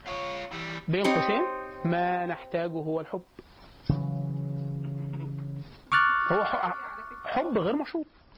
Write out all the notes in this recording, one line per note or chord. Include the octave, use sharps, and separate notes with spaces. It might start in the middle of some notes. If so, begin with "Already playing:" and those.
F4 C#5
E3 G3
C4 D#4 G4 C5 C#5
C#3 E3 F#3
C#6 D6 F6 F#6 A6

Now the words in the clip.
بين قوسين ما نحتاجه هو الحب. هو حب غير مشروط.